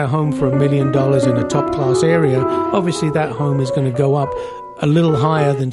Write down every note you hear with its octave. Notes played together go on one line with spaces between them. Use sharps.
C4
C#4
D4
D#4
D4
C#4
D4
D4
E4
F4
F#4
G#4
G#4
G4
E4
E4
F4
G4
G#4
A4
A#4
B4
C5
C#5
D5
B4
A#4
A4
G#4